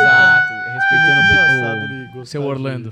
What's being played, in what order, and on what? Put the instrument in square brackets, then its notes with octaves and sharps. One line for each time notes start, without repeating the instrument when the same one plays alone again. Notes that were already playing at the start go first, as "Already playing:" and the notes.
Already playing: [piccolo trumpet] F#5
G5